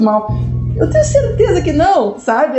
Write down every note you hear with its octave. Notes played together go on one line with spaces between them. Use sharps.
E1 B1 A#2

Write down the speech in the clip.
mal. Eu tenho certeza que não, sabe?